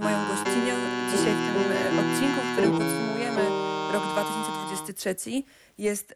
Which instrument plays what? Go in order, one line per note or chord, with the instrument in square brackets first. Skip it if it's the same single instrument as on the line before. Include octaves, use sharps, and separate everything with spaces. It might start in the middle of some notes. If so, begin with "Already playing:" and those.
Already playing: [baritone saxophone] G#2 [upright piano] E3
[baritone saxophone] B2 [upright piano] G3
[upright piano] G3
E3
G3
E3
G3
[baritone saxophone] C#3 [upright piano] E3
[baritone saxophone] D#3
C#3
[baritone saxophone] D#3 [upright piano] G3